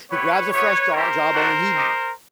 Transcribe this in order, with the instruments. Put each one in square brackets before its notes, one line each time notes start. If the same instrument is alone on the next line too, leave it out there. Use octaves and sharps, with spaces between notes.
[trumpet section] B3 E4 G4 B4 C#5
B3 E4 G4 B4 C#5
G3 A#3 C#4 E4 G4 A#4 C5
A3 D4 F#4
C4 D#4 G4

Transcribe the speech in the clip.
He grabs a fresh jawbone and he,